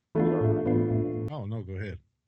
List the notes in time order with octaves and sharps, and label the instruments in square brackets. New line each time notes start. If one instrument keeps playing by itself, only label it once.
[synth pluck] E3 B3 D4 F4 [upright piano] A3
[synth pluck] A2
E3 B3 D4 F4
A2